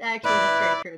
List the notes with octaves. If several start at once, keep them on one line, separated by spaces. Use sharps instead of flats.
E4 B4 D5